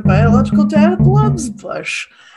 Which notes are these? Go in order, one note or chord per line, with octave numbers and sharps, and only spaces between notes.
G#1 F#2 D3 G3
G#3
G#3
G#3
D2 C#3 A3
A#3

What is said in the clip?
biological dad loves Bush.